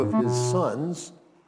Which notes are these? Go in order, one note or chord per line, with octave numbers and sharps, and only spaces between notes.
G#2
A3
B2